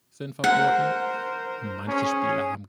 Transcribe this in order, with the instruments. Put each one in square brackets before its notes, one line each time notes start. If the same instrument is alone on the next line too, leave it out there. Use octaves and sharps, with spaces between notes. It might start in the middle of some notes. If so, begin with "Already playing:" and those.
[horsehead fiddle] A#4 C5 [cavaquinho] F#5
[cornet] C#4 [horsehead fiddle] G#4